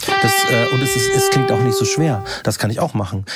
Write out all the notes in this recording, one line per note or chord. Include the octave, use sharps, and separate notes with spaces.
G4 G5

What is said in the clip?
Das äh, und es ist es klingt auch nicht so schwer. Das kann ich auch machen.